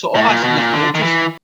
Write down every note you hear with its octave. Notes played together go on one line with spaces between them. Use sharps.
A2
A#2
B2
A#2
D3
D#3
E3